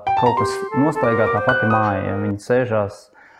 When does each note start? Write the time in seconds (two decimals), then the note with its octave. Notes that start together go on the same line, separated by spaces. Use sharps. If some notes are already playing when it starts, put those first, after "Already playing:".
0.07 G5
0.17 A5
0.26 A#5
0.36 G4 C6
0.70 A4
0.95 A4
1.04 A#4 D6
1.26 D6
1.37 C5
1.49 F#6
1.70 C5 D#6
2.05 A#4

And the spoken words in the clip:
kaut kas nostaigā tā pati māja, ja viņi sēžās